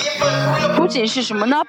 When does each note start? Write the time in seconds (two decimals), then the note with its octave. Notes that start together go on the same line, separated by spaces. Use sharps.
0.22 C#3 D#5
0.53 C#5
0.58 F3 A#3 D#5